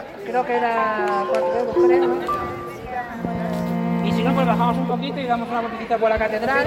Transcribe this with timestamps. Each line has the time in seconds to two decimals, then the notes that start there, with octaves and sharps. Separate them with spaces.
0.54 A5
0.77 C6
0.98 F#4
1.10 C6
1.29 C5
1.42 A5
1.76 F4
1.91 F#5
2.05 A#4
2.28 D6
3.11 F3 A#3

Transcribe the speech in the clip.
creo que era 4 euros, creo, ¿no? Y si no, pues bajamos un poquito y damos una vueltecita por la catedral.